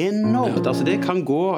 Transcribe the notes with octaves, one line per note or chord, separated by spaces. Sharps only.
A#2
A#3
F3
C#4
C#4